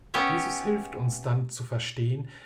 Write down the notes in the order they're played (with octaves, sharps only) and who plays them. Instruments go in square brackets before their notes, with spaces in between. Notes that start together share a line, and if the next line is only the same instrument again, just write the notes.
[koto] B3 C#4 G4 C#5 E5